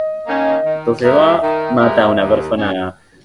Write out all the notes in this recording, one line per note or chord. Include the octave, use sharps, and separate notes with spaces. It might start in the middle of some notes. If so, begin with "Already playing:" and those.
Already playing: D#5
D#3 A#3 C#4
D#3
G#3 B3 G4 A#4 E5
D#3
G#3 B3 G4 A#4
D#2
C#3 G3 A#3 C#4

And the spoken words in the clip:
Entonces va, mata a una persona.